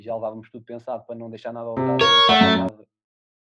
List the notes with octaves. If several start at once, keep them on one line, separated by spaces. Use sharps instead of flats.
C3
A#4 C#5
A3 F#5
F#2